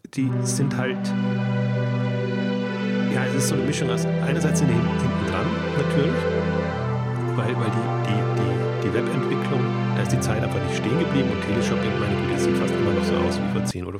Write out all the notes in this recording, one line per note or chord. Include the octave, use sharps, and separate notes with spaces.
B2 G3
B4
B4
A4
F2 E3 G3 G4
A4
B4
C5
C5
C5
B4
B2 G3 A4
F4
G4
F4
G4
F4
F2 C3 G3 G4
A4
B4
B4
F4
B2 G3 D4